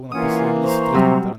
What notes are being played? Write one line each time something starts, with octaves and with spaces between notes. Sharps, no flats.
E3 A#3 C#4 F4 F#5 D#6
C5 A#5 C#6
C3 F#3 G3 C4